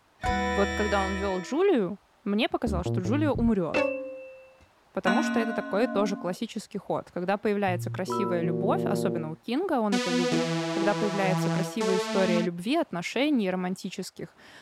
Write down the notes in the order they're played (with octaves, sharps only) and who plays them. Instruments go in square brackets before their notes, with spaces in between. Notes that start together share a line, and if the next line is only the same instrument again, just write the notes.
[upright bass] D#2 G3 [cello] E4 D#5 [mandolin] B4 F#5 [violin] A6 A#6
[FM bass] D2
A#2
A2
E1
[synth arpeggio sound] C#4 D4 C#5 [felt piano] C5 E7
[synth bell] A#3 C#4 D#5 F5 C6 F#6
[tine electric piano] A#2
[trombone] A#2 [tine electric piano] F#4 B5 E6
[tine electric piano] E3 F#4
[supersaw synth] B3
E3
A3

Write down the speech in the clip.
Вот когда он вел Джулию, мне показалось, что Джулия умрет. Потому что это такой тоже классический ход. Когда появляется красивая любовь, особенно у Кинга, он это любит, когда появляется красивая история любви, отношений романтических,